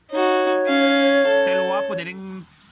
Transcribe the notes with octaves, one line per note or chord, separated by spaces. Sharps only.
D#4 F#4 C#5
C#4 F5
A4